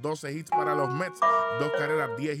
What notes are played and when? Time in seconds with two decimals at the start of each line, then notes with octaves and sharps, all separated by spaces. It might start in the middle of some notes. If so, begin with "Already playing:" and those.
0.52 F#4 G#5
1.22 A#4 E5 B5 D6
1.74 C#5